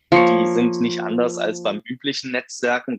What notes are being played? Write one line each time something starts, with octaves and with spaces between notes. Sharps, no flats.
F3 A#3 C#5